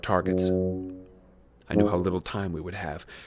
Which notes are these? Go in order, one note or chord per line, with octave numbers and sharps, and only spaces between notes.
F#2
G#2